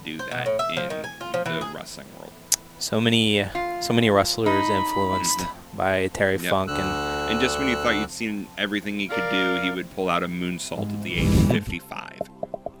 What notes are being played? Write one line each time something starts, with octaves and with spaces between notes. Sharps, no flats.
C5
B2
A2
E5
F3
D#3
G#5
F4
F3
E3
G#4
F4
D#4 B5
D2 D3 E6 F#6
A#4 D5 F5
G#2
E3 G3 G#3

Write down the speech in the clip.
do that in the wrestling world. so many, so many wrestlers influenced by Terry Mm-hmm. Yep. Funk, and And just when you thought you'd seen everything he could do, he would pull out a moonsault at the age of 55.